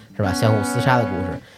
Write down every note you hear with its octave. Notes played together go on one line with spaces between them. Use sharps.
B3 C#4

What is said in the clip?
是吧，相互厮杀的故事。